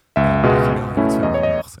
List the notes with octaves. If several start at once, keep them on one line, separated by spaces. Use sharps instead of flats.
C#2 E5
B2 G#3 B3
B2
A3 C#4 E4
E2 D#5
C#5
D#5